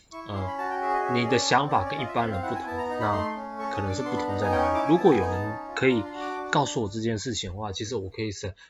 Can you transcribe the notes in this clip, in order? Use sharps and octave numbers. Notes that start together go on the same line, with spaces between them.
E4 C#6
C#4 C6
B5
F#4 A5
G5
G#4 E5
D#5
C#4 E5
D#5
A4 D5
C4
D5
C#4 C#5
D5
F4 D#5
E5
F5
C4 E5
F5
E4 F#5
G#5
B3 A5
A#5
D#4 A#5
B5
A3 C6
C#4
A4 C#6
D#6
D4
D6
B3 C6
B5
D#4 A#5
G#5
C#4 G5
C#6
E4 D6
G#5
B3 A5
G5
G#5
D#4 G#5
A5
C#4
F4
D4 A#5
C6
F#4
D6
D4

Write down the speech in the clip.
呃，你的想法跟一般人不同，那可能是不同在哪里？如果有人可以告诉我这件事情的话，其实我可以省